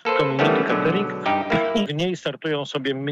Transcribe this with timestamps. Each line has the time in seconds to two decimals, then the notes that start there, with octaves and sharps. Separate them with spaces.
0.05 A#3 A4 B4 C5
0.39 D#3 E3 G3 A3 B3 C#4
0.68 B2 D3 F#3 G#3
1.26 G2 D#4 G4
1.50 A#3 E4